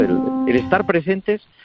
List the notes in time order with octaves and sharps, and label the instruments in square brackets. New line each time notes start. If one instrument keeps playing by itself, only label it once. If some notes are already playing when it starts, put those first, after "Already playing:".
Already playing: [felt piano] C4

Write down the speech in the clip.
El, estar presentes